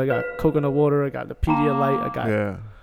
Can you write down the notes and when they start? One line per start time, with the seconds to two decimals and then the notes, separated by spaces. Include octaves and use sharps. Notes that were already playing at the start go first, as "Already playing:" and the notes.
0.10 B4 F5
1.47 A#3 G5 A5 A#5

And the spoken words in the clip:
I got coconut water. I got the Pedialyte. I got Yeah.